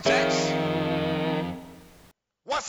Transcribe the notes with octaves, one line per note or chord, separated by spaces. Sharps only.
F2 D#3 G#4 C#5 E5